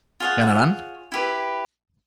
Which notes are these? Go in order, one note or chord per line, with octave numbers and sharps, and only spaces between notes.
F4 G#4 C#5 F#5
E4 G4 B4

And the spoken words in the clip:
¿Ganarán?